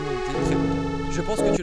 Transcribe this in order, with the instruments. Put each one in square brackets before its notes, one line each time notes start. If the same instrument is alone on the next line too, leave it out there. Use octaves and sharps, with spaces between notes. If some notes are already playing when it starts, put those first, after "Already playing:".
Already playing: [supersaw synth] F#4 G#4
[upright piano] F#2 C#3 E3 [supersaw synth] A4
[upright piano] E3 G#3 C#4 G#4 D#5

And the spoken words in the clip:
le monde était très content. Je pense que tu